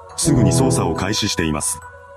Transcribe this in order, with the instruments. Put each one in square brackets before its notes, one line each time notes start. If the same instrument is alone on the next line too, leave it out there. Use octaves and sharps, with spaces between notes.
[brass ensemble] E2 E3 [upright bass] D3
[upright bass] C3
B2
C3